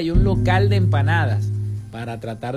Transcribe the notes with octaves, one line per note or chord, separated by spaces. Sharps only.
G#2 B2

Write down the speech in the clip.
y un local de empanadas para tratar